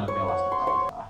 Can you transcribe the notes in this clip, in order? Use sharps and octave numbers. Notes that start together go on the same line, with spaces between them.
C#5
F#5
C6
C#5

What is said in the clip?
me pelastetaan tämä